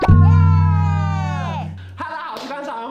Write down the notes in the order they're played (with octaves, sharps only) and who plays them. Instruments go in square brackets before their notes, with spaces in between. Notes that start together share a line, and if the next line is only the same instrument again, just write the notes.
[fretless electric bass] F#2 A#3 [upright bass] D#3 G3